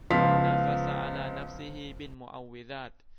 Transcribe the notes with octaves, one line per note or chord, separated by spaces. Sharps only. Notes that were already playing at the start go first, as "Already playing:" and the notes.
C#2 F3 B3 F5 C6 B6